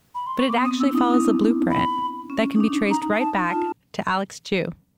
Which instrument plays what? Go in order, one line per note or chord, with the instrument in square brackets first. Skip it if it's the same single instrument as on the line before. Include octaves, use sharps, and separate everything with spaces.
[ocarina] B5
C6
C#6
[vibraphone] B3 [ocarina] D6
[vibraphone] C4 [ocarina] D#6
[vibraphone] D4 [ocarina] E6
[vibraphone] E4
[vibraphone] D#4 [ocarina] D#6
[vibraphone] D4 [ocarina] D#6
[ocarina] B5
[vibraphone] C#4
D#4
D4
[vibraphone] D#4 [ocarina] A#5
[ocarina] A5
[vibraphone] F4 [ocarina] A5